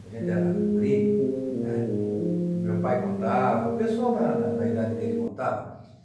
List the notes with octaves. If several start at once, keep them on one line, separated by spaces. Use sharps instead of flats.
F3
G#3
G#3
C3
A#2
G#2
F3
G3
A#3
A#3
A#3